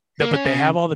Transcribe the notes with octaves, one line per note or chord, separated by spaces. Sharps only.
A#3
C#4
C#3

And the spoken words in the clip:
but they have all the